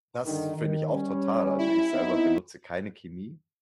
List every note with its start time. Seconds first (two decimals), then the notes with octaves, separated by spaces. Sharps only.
0.24 G2 D3 D#3
0.55 D#3
0.91 G3 C#4
1.58 E4
1.92 B3 C4 D#4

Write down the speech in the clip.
Das finde ich auch total. Also ich selber benutze keine Chemie